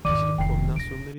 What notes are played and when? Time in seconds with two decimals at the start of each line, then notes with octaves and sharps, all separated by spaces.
0.05 G#1 E2 D#3 D5 D6 D#7
0.38 F1 G5 C7
0.76 E1 A2 A#6 D7